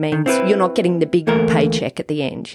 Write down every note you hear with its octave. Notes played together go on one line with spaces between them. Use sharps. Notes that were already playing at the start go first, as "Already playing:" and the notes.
D#3
C4 E4 B4
D2 E3 A3 A#3 A#4